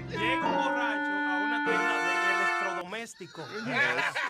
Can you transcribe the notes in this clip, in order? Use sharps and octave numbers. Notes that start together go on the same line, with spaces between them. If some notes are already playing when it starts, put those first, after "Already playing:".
E4
C#4 D4 A#5
F4 A4 A#4 F#5 D6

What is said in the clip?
Llega un borracho a una tienda de electrodoméstico.